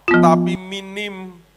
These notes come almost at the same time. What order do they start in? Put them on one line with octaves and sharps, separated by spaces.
F4 B3 F3